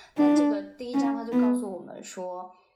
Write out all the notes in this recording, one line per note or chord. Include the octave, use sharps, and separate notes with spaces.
D4
C#4
B3